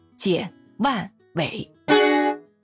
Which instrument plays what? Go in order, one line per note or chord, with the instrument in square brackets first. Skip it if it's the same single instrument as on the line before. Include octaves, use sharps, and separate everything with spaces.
[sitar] D4 F#4 G#4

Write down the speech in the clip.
减万尾。